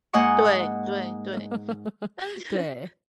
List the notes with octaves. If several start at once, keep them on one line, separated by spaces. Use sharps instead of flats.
G#2 A#3 D#5 F#5 G#5 C#6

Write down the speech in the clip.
对对对，但 是对，